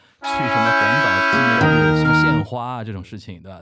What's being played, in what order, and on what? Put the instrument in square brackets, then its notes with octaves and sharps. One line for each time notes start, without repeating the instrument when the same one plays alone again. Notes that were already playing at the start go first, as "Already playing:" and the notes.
[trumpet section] C#4 E4 [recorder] G#5
[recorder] G6
[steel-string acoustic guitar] G#3 A#3
[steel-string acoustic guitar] D#2 D#3 [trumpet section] A#4
[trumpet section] A#4 [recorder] F6